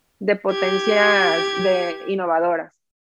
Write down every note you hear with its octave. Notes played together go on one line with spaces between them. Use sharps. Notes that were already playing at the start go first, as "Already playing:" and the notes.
G4 G#6